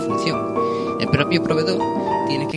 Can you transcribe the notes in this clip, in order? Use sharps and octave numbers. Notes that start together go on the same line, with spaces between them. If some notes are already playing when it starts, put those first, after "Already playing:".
Already playing: E3 A#3 E6
G3 C#6
A2 D6
A#3 C#6
E3
D6
G3 D6
D#6
A2
A#3 D6
E3
A#5
G3
A5
A#5
A2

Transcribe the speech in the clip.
función. El propio proveedor tiene que